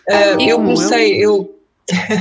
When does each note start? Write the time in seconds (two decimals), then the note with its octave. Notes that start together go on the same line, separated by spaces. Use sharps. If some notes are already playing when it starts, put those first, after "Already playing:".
0.13 D#4 E4 G4